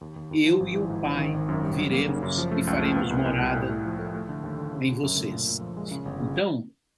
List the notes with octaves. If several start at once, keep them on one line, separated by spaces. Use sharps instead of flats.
D#2
D#2
D#2
F3
G#1
E3
G#2
G#1
D#3
G#1
F#2
G3
F#3
A#3
C#3
F#2
F3
A3
C#2
A3
B3
C2
C2
G3
A2
A3
F3
A3
A3
D3
D#2
D3
C#3
C#3
F#2
A3
A#2
A#2
F3
G#3
C#3
G1
C#3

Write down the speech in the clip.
eu e o Pai viremos e faremos morada em vocês. Então,